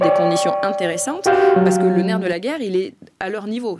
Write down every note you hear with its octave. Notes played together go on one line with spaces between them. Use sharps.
C#5 D5 G5 C#6
F#4 G4 F5 G6
F#3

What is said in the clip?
des conditions intéressantes parce que le nerf de la guerre, il est à leur niveau.